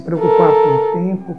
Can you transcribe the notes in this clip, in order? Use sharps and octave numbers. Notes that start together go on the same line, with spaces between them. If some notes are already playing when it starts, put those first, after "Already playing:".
A4 A#4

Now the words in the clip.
preocupar com o tempo,